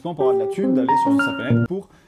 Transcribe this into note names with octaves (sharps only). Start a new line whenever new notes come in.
G4
C4
A#5
C#4
F6
A#2